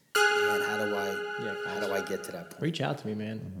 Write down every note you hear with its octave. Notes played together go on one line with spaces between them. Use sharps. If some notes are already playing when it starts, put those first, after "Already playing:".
G#4 F6 F#6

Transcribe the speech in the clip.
"Man, how do I? Yeah, how do I get to that point?" Reach out to me, man.